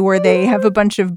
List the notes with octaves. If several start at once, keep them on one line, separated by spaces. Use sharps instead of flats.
D5
A4
C5